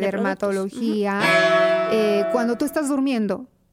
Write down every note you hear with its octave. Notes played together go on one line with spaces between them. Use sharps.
E3 F#3 E4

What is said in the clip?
dermatología, eh, cuando tú estás durmiendo,